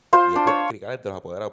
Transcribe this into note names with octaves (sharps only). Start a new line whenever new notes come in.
F4 C5
D4
C#5